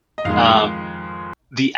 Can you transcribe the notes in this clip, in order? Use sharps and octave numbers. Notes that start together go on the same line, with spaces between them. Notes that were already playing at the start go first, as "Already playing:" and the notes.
D#5
F2 D#3 G#3 F5